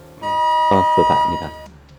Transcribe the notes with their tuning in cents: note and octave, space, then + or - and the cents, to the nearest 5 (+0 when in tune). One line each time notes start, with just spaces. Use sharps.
D#5 +0 B5 -40